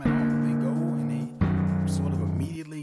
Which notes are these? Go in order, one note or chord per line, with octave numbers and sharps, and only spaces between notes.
D3 A#3
F#2 D#3 F#3